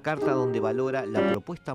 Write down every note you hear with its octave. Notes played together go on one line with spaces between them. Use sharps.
G#4
D#4 G4
G3 C#4 F4